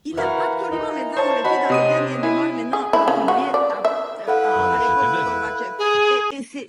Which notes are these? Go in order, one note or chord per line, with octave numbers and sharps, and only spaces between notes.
E3 F#4 A#4 F5
D#4
C5 C#5 A5
C#4 D#4 F#4 F#5 B5
C3 C5 D#6 D#7
E4 G#5
G#4
E4
C#3
F#4
D5
E5
E4 A4 B4 F5 F#5
G#4